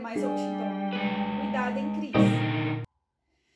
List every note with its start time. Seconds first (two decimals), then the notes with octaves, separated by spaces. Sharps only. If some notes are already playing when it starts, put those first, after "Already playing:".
0.15 G3 D4 G#4 G5
0.93 G#3 B4
2.15 C2 A#2 D3 D#3 D#4 A#4 G5